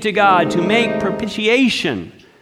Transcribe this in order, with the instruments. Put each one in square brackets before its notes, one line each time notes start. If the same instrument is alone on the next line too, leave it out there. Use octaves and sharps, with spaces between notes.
[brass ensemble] D#2 G#2 C3 A3 D4 D#4